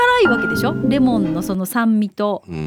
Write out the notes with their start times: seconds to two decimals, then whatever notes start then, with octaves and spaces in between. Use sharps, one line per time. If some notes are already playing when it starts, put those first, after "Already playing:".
0.25 A3 F6
0.54 C2
0.83 C4
1.12 D#4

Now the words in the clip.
辛いわけでしょ？レモンのその酸味とうん。